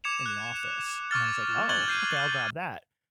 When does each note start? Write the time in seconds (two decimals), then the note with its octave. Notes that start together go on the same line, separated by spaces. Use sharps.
0.04 D6 G#6 C#7 E7 F7
0.26 F#6
1.11 C#6 D6 F6 A6
1.69 C#6 F#6 G#6 A6 F#7 G7
1.88 G6 C7 D#7
2.20 F6